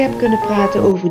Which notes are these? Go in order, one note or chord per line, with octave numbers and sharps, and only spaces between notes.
A#2
A5
G#4
C#5
G#2